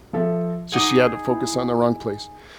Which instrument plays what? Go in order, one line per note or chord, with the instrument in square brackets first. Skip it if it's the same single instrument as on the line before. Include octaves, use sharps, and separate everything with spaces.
[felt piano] F3 A4 E5
[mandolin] D#4 G#4 [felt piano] F#5 D6
[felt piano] E4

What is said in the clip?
It's just she had to focus on the wrong place.